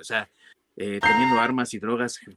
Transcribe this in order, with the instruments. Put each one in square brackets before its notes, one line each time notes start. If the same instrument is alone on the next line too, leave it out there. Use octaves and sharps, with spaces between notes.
[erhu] A#5 [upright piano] G6 C7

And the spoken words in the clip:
O sea, eh, teniendo armas y drogas